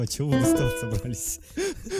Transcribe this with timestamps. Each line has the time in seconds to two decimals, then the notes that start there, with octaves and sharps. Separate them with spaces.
0.32 C4
0.44 E4
0.55 B4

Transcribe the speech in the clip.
А чего вы бастовать собрались?